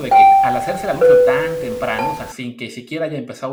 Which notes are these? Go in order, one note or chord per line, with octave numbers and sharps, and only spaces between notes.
G5
B4
A5